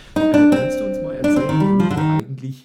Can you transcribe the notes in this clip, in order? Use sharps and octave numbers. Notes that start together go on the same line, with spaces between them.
D#4
D4
C4
D4
C4
D#3
G3
F3
D3
D#3